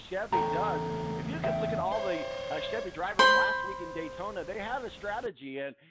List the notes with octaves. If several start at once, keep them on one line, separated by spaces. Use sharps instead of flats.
E2 A3 A4 G5 A#5
E5 G5
C5 C#5
C5 B5 C6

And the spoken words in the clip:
Chevy does. If you could look at all the uh, Chevy drivers last week in Daytona, they had a strategy, and